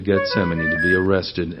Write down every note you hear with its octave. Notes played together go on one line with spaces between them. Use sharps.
C#5
B4
D5
G#6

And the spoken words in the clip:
Gethsemane to be arrested